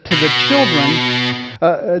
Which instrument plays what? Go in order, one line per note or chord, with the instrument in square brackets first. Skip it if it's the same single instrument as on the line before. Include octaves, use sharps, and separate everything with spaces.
[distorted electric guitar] B2